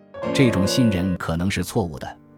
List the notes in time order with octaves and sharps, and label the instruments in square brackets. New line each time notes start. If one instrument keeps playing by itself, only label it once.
[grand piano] C#5
[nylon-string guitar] F3 A#3 C#4 [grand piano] C5 D5
[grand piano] C5 D5
C#5 D#5
C5 D5
B4 C#5